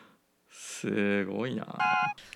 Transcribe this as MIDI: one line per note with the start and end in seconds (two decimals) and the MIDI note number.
1.80 2.05 78
1.80 2.11 80
1.80 2.05 84
1.80 2.05 89